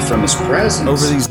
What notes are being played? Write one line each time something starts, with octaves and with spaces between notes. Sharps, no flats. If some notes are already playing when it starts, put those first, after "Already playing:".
Already playing: D#2 C#3 F#3
E1
F#3
D#2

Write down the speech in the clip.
from His presence. Over these